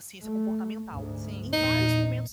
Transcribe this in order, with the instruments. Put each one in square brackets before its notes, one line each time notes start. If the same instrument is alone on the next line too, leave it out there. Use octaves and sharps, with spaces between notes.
[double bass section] A3
D2 G#2
[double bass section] A#1 E2 A#2 [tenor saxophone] D#4